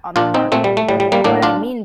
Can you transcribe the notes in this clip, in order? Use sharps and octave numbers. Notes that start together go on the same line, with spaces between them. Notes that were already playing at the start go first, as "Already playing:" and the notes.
A#2 D4 F4
C4 D#4
A#2 A3 C4
G3
A3
A2 G3
G3
G3 A#3
A2 A#3 D4
D4 F4